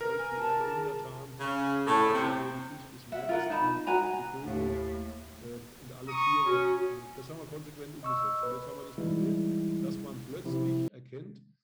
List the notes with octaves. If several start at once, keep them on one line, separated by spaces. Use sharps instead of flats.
A#4 B4 A#6
G#5
A5
F4 G#4
C#3
A2
C3
E5 F#5
F4 A#4 F#5
D#4 A5 B5
F#4 B4 G#5 A#5
D#2 A2
A#5 C#6 D#6
C#4 F#4
D#5 C#6 E6
B4
E3 G3 G#3 D#4 E4
C3 F3 C4 E4 G4